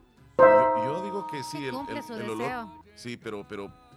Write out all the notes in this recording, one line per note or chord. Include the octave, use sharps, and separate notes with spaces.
D#4 C5 E5